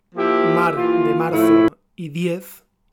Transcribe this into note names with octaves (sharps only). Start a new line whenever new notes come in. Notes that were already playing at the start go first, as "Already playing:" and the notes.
F3 A#3 E4 G4
E3 A#3 F4
A2 F3 A3 E4